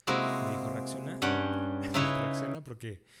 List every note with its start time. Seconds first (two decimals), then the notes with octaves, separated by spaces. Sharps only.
0.07 C3 G#3 A#3 E4 F#4 G#4
1.22 G2 G3 C#4 F#5 G5
1.94 C#3 D#4 E4 B4 C#5